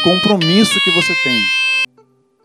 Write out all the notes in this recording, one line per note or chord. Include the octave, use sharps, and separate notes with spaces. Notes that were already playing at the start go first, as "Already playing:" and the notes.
Already playing: D#5
D5
C#5
C5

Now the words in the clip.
compromisso que você tem